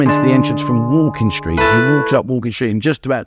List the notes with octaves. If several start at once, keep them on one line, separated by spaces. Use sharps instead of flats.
D3 G#3 D4
A3 E4 B4 A5